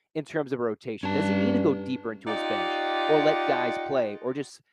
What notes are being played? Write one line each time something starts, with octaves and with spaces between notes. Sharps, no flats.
G2 C#4 A5
D#4 F4 G4 D5 D#5 F#5